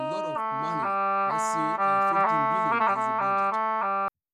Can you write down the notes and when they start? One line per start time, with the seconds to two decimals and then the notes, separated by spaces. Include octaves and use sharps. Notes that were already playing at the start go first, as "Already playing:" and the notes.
Already playing: D#4
0.36 A3
0.84 G3
1.30 A3
1.78 G3
2.13 G3
2.25 A3
2.72 A#3
2.80 A3
2.88 G3
2.95 A3
3.20 G3
3.51 A3
3.82 G3